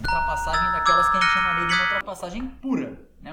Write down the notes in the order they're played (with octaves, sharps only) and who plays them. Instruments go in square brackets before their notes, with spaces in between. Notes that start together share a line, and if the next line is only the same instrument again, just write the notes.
[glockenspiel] A#5 F#6
D#6 E6 G#6 A6
D6 E6 G#6
F6 F#6 A#6 C#7 D#7 G7
D#6 F#6 G#6 B6 C#7 F#7